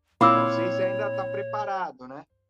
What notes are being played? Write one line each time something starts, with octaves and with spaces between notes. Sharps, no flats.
A#2 C4 E4 C#5 F5 B5 D6 E6